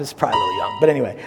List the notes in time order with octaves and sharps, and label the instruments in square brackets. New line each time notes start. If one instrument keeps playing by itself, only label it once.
[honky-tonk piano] A#5 B5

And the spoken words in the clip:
It's probably a little young, but anyway.